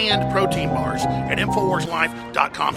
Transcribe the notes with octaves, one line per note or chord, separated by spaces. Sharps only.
C2 D#5 G5
D#3 C#5 F5
C3 D#5 G5
C2 F5 G#5
C2
G5 A#5
D#3